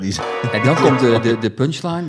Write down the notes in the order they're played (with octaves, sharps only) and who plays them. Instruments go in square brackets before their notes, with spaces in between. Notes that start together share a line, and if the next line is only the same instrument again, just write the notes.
[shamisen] F#3 A#3 D5 [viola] B4 C#5
[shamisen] C4 A4 D#5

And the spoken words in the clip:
Die en dan komt de, de, de punchline.